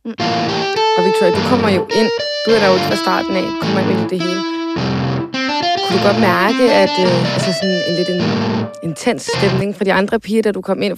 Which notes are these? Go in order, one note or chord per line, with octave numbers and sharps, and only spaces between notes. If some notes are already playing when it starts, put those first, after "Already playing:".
A2 E3 A#3 F4
G4
A4
G2 E3 G3 A#3
A#4
D5
G2 D3 A3 C5
A4
A#4
F4
E4
A2 E3 A3
E4
F2 C3 G3
C4
D4
F4
G4
A#2 A3 F4
C4
D4
D4
C3 G3 A#3 A#4
D5
D5
E5
D5
A2 G3 A#3
A#4
E2 C3 F3 C5